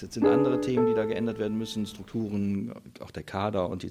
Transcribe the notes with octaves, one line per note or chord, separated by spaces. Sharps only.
D4 G#4 B4
A4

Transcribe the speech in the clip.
Jetzt sind andere Themen, die da geändert werden müssen, Strukturen, auch der Kader und die